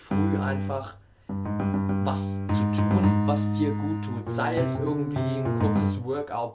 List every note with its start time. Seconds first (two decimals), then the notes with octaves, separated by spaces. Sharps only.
0.11 G2
1.29 G2
1.45 G#2
1.59 G2
1.74 G2
1.89 G2
2.49 G#2
2.78 G#2
2.91 G2
3.03 G#2
4.27 A#2
4.57 C3
4.75 C3
4.86 D3
5.16 C3
5.45 A#2
5.60 G#2
5.75 G2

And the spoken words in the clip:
früh einfach was zu tun, was dir gut tut. Sei es irgendwie ein kurzes Workout,